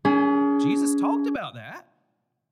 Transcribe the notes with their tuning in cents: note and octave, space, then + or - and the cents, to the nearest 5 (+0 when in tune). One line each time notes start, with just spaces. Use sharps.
C#4 +40 G#4 +0